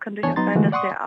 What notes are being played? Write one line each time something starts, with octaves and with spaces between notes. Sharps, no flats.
E3 B3 D4 C#5 G#5 A5
F#3 B3 D#4 A#5 C6 A6
D3 E3 F3 G#3 A3 F#4
D5 F#5 C6 C#6 D#6